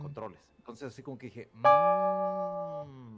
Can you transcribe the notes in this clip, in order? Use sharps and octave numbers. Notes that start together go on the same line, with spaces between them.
D5 G#5 D6